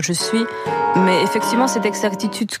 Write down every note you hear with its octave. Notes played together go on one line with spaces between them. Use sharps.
E4 F#4 A4 B4 C#5
A#3 B3 C#4 G#4 A#4
A#4 B4 C#5 D#5
G3 D#4 F4 B4 D#5 B5
B3